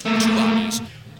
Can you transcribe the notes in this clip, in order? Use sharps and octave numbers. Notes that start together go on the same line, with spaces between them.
A3 A#3